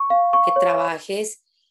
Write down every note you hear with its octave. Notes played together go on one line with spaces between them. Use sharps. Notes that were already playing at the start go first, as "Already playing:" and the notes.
Already playing: C#6
F5
C#6
C#5